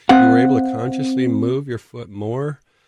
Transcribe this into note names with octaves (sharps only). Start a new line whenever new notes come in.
C4 F5 F#5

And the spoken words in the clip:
You were able to consciously move your foot more